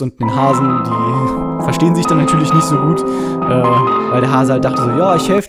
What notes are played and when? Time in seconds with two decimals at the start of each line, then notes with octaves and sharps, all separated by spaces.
0.23 C4 B5
0.38 C6
0.46 E3
0.53 E6
0.68 E3 D#6
0.91 A3 C6
1.14 C4 C6
1.37 E3
1.59 E3
1.82 A3
2.05 C4 D#6
2.28 E3 D#6
2.51 E3 D#6
2.73 G3
2.96 C4
3.19 E3
3.42 E3 D#6
3.64 G3 C6
3.87 A3 D#6
4.10 C3
4.33 C4
4.56 D#3
4.74 D#6
4.78 A3 E6
4.93 D#6
5.01 C3
5.09 D#6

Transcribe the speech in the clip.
und den Hasen, die verstehen sich dann natürlich nicht so gut, äh, weil der Hase halt dachte so, ja, ich helfe